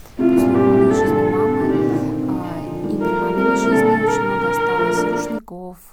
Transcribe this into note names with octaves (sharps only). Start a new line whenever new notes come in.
A2 C3 F4
G2 A#2
G2 A#2 G4
G2
A2
G2 A#2 A4
A#2 D3
A4
C3 D#3 G4
A#2 D3
C3 D#3
A#2 D3
C4
D#4
D3 F3
D#3 G3
F3 A3 A#4
G3 A#3
A3 C4 A#4
G3 A#3
A2 C3
A#2 D3 A4
A#4
F3 A3
A#3 D4
A#3 D4